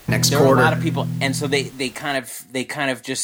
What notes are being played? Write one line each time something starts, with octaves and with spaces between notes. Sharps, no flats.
B2 E3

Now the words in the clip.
next there quarter. are a lot of people and so they they kind of they kind of just